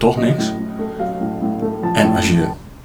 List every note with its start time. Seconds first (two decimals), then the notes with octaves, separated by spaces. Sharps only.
0.17 F#3 D#5
0.38 A2
0.59 A2
0.79 A3
1.00 F#3 F5
1.21 A2
1.42 A2
1.62 A3
1.83 F3 A5
2.03 A2
2.24 A2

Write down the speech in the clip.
toch niks. En als je